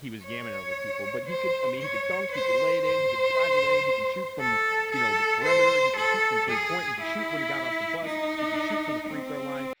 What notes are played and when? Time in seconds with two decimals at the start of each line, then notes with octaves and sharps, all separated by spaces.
0.23 C#5
1.27 C5
1.79 C#5
2.32 C5
2.84 C5
4.40 A4
4.92 A4
5.44 C5
5.96 A4
6.49 G#4
7.00 E4
8.05 D#4
9.09 C4